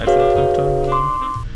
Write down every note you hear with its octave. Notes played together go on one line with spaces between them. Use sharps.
F#4 G#4 B4 C#5 F5
C6 D6